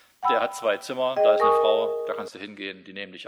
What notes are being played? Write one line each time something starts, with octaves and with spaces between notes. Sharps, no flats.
F#5 G5 B5 E6
G#4 D#5 G5
A#4 G#5 C#6 D#6